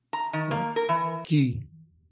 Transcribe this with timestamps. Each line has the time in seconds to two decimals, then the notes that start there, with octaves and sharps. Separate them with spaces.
0.13 A#5
0.33 D#3
0.51 A#3
0.76 A#4
0.89 E3